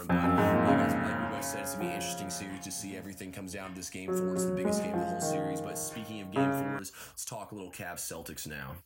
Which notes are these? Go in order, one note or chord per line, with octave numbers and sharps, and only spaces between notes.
F2
F#2
G#2
A#2
C#3
F3
F#3
F#3
G#3
F3
D#3
C#3